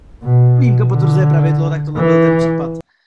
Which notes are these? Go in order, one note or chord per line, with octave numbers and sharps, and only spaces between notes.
B2
D3
E3